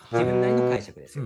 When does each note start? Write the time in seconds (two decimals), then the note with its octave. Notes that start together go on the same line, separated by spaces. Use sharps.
0.13 A#2
0.23 B2